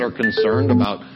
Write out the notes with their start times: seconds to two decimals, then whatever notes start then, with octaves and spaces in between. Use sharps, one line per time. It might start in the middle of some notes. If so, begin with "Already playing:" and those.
0.23 A6
0.37 A4
0.52 G#2
0.70 B3